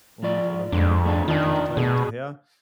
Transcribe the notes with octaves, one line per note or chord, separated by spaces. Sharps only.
F3 F4 D5
F2 G#2 G#3 D4
A3 D4 G#4
D#3 D4 F4
B2 G#4